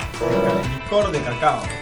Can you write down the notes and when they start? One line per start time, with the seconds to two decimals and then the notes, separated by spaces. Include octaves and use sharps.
0.20 A#2
0.23 E3
0.27 F#3
0.30 G3
0.33 F#2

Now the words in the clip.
Licor de cacao.